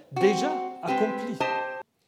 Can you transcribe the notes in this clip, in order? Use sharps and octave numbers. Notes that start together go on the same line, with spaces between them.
C4 F#4
G#3 C4 G4 B4
G4 C5 D#5 A5